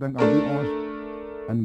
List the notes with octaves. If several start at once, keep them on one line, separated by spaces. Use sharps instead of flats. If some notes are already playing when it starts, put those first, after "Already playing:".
A3 D4 A#4